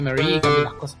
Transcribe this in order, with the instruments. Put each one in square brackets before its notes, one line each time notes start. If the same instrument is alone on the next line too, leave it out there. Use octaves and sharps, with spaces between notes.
[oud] D#3
D3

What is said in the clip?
Marie y cambie las cosas.